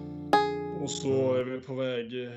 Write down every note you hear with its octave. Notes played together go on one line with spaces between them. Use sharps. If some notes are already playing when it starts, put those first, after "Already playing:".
Already playing: F2 D3 F3 A3 D4
G#4
A2 E3 A3